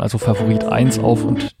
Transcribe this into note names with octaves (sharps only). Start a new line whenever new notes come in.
B4
A3
E5
A3
A2
D4
C#4